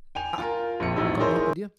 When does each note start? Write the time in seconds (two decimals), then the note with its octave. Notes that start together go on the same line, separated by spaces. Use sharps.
0.15 G5 G#5 F7
0.38 F4 A#4
0.80 A#1 F2 C#7
0.96 E1 A#1 A2 D#4 E6
1.19 D#4 E4 G#4 A#4 C5 C#5